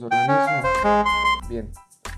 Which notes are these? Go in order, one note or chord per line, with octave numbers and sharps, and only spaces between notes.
G5
C#4
F5
C5
G#3
C6
C6